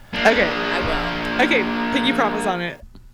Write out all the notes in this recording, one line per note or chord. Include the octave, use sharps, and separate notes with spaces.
A#3 D4